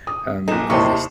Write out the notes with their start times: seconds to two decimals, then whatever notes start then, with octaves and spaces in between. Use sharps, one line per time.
0.07 D#6
0.48 A#1 D#4 G#4 A4 E7
0.70 D#2 C3 D#3 E4 C5 D#5 A5 C#6